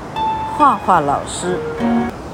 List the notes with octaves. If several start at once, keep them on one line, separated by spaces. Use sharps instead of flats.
A5
G#5
D#3 A#4
C2 A#3 F#4 C#5 F#5